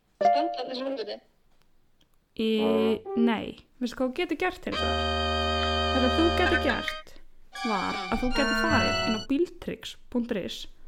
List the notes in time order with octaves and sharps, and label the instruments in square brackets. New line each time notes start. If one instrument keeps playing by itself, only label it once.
[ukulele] D5 F5
[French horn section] F#2
G4
[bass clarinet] D#2 [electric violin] D#5 G6
[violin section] F#5 G5 D6 [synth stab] G#6
[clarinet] A3 [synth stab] A#4 [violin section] F6
[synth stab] F#2 A2 [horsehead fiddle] F#3 E5 [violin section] F#6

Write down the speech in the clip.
standað þessu hluti. Í, nei, veistu hvað þú getur gert hins vegar? Það sem þú getur gert var að þú getur farið inn á bíltryggs.is